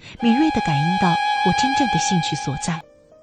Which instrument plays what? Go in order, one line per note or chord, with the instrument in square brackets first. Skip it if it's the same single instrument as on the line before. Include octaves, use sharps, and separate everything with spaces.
[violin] G5 G#5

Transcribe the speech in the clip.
敏锐地感应到我真正的兴趣所在，